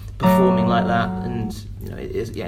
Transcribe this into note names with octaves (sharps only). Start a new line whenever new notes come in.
F#3 A3 A#5 D6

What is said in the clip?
performing like that, and you know, it is, yeah.